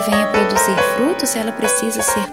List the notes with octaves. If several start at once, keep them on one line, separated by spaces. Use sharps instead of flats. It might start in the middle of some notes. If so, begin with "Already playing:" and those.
Already playing: D5 E5
C#5 D#5
A4 B4
A#4 C5
B4 C#5
B4 C#5
C#5
A#4 C5